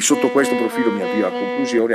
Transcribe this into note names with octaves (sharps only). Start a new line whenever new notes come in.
B3
B3
A#3
B3
B3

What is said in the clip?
sotto questo profilo mi avvio a conclusione,